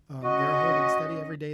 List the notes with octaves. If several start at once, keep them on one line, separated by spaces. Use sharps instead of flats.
C#4 F#4 D#5